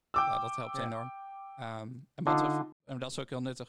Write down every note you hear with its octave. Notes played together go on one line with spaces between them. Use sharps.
G5 D6 E6
D3 D#4 F4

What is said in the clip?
ja, dat helpt enorm. Um, en wat we. En dat is ook heel nuttig.